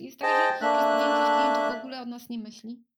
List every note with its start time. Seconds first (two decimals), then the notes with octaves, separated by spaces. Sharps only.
0.23 G#4 C5 D#5 G5 A5
0.61 A3 A#3 D4 E5 F#6